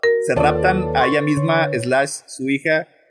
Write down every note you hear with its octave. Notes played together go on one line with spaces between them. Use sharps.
F#4 A#4
D#2 F4 A4 B4 C#5 D5 A5
C6 C#6 A6
D3 B4 C#5